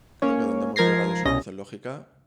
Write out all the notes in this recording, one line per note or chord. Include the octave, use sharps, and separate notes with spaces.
A#3 C#4 C#5
G#2 F3 A#4 G#6 A#6 C7
C2 B2 C#4 D#5 A#6